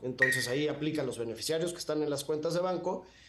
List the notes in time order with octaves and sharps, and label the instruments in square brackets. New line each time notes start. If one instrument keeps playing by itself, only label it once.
[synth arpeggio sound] A#6 B6 D7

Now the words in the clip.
Entonces ahí aplican los beneficiarios que están en las cuentas de banco